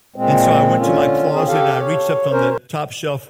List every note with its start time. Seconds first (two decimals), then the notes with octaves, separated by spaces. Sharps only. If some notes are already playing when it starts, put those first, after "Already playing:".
0.16 A#2 G#3 C4
0.77 D3 C#4 F4
1.33 C4 G#4
1.48 G4 A4 F5
1.80 C#5
2.32 C#4 A#4 C5